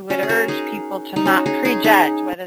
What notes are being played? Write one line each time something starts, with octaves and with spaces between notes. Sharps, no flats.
C#4 F#4
G#4
F#4 A#4
D#4 G#4
D#4
C#4 F#4
D#4 G#4
D#4 G#4
D#4 G#4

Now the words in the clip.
would urge people to not prejudge whether